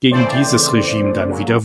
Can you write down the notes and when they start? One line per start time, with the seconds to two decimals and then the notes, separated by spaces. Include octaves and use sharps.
0.11 C#3 E3 A3 C4 C5 D5
1.27 C#3 F#3 A#3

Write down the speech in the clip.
gegen dieses Regime dann wieder